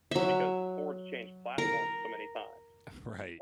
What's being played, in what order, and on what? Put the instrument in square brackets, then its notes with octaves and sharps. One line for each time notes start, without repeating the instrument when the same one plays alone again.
[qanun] F#3 E5
A#4